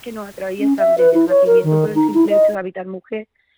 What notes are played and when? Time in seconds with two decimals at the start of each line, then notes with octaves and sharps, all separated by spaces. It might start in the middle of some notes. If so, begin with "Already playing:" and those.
0.60 C#4
0.79 E5
0.98 B4
1.14 E4
1.29 C#5
1.47 A#4
1.64 D#3
1.95 D#4
2.14 E4
2.29 D#5